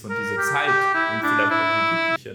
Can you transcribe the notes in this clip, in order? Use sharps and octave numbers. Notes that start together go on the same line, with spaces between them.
A#4
G4
G4
E4
D4
E4